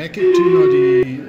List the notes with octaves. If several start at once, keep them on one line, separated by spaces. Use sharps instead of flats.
F#4
F4
F#4